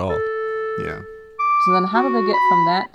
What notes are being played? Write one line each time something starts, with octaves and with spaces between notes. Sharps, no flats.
A4
D6
F#4
B5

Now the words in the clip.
all. Yeah. So then, how do they get from that